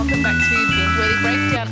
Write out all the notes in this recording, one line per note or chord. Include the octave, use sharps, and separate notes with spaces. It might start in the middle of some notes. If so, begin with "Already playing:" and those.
Already playing: C#4
B6 E7
B3 F#6
B6 E7
C#4 E6
G#6 D7 F#7
E6
G#6 D7 F#7
D4 F#6
A6 C#7 E7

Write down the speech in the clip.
welcome back to Bingeworthy Breakdown.